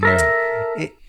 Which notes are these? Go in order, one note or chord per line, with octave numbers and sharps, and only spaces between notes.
A4 A#4 E5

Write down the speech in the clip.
Ναι. Ε,